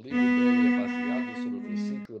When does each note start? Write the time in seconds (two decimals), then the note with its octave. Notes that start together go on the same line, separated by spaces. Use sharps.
0.12 B3
0.86 B3
1.59 G#3